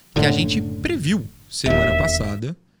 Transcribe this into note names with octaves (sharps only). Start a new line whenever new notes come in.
F#1 A2 D3
E1 D#2 E5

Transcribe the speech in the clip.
que a gente previu semana passada,